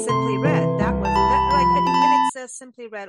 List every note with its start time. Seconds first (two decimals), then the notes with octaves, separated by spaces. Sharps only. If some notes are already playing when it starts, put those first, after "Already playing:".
Already playing: A3
0.09 C3 C6
0.44 E3
0.81 C2
1.05 A5
1.16 G4 B5
1.51 F3 B5
1.86 C4 A5
1.94 B5
2.02 A5